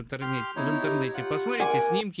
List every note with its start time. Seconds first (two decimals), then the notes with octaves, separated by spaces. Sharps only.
0.21 G4 C6 F6
0.56 B3 D#4 E4 C#5
0.81 G4
1.14 F4 F#5
1.60 A#4 G#5 D6